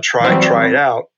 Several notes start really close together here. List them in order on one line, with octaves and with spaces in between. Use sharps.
E3 C4 F#3 G3